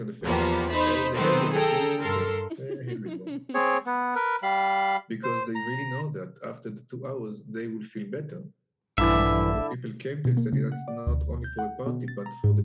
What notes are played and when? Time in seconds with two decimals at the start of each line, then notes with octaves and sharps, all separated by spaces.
0.24 E2 F3 G3 A#3 B3
0.69 A3 D#4 C5 B5
1.15 D#3 F#3 A3 B3 C4 C5
1.53 G#4 A4 G5 A#5
2.01 G2 A4 A#4 C6
3.54 C4 G#4 C#5
3.86 B3
4.15 A#4 B4
4.43 G3 F5 B5
5.23 C5
5.55 A#5
8.98 A#1 G2 D3 E3 E4 D5 E5
10.25 B2
10.37 A#3
10.53 C#3
10.72 F#5
10.88 D5
11.07 D2
11.44 G6
11.59 F#5
11.86 B2
12.08 A6
12.26 A#5
12.44 G#2